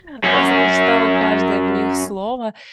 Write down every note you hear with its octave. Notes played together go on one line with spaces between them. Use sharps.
F#2 C#4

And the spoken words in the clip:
просто прочитала каждое в них слово.